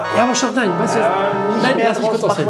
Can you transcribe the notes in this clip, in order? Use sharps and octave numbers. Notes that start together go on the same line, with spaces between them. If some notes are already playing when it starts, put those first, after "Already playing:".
B4 C#5 A#5 C#6 D#6 F#6
C#3 F#3 G3 D#4 A4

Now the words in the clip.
Ja, aber stopp, nein, weißt du Ja, was? nicht nein, mehr lass mich kurz ausreden.